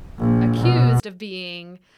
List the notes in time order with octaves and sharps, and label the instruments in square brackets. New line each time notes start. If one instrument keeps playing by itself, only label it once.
[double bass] A#1
B2